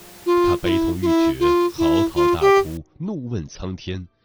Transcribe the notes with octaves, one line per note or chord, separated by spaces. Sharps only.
F4
F4
E4
F4
E4
F4
E4
F4
G4